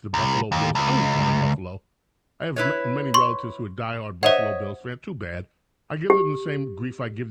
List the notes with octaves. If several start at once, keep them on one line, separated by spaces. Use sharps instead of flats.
C2
D#2
C#2
E4 B4 C#5
C6 C#6
C5 C#5 D#5 E5 F#5
G4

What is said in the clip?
the Buffalo Bills? I was born in Buffalo. I have m- many relatives who are diehard Buffalo Bills fans. Too bad. I give them the same grief I give